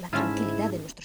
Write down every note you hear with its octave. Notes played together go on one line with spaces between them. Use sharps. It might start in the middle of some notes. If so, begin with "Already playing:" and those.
G#2 A3 C#4 E4 F4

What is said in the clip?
la tranquilidad de nuestro